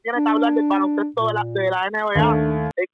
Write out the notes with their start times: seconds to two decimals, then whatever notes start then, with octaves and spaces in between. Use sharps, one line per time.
0.16 D4
1.16 A#2
2.15 D#2 A3 D4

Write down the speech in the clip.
tiene que hablar del baloncesto de la, de la NBA es